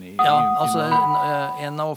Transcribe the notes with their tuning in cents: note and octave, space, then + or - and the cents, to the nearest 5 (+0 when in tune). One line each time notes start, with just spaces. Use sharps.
F#5 +0 D#6 +0
F#5 +25 B5 +0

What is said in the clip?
i, Ja, i, i altså en, eh, av